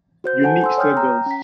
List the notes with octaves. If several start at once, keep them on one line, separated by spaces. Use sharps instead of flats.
F#4 C5 G6
A4 C5 F#5 G#5 A5
G#5 C6 E6
C#5 G5 D#6 F6 G6
G5 A#5
C#4 B6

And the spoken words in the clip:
unique struggles.